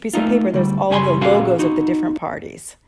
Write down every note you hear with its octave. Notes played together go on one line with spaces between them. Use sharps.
A3 A#3 D#4 F4
D2 G3
F#2 C#3 G3 G#5 B5 C6
A#2 C#4 F#4 G#4 F5
D#4 F#4